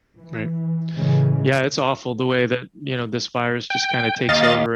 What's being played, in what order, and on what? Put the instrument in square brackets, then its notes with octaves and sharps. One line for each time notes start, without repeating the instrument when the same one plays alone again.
[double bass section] E3
A2 C#3 E3 G#3
[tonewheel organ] G5
[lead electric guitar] D#2 [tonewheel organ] D#5 F5 A6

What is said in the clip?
Right. Yeah, it's awful the way that you know this virus just kind of takes over